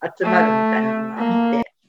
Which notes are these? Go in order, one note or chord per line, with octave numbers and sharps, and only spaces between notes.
A3
A#3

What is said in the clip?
集まるみたいなのがあって、